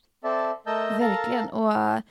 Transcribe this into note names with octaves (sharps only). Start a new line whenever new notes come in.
C4 A4 D5 E5 A5
A3 A#4 D#5 A5 E6 G6
A4 A#4 F5 A5 A#5